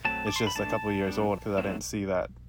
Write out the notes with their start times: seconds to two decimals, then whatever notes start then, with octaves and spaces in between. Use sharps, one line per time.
0.05 F#3 A3 C4 A5
0.27 D6
0.36 C6
0.47 B5
0.55 E3 A3 D4 A5
1.07 G3 B3 D4
1.58 F#3 A3 C4 E4